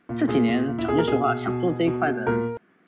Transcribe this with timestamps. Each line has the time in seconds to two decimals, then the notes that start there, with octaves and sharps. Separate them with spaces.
0.09 A#2
0.28 A#2 G#4
0.48 A#2
0.68 A#2
0.79 E4
0.88 A#2 G#4
0.98 A#4
1.08 B2 G#4
1.28 B2
1.47 B2
1.67 B2
1.87 B2
2.07 B2
2.27 A#2 A#4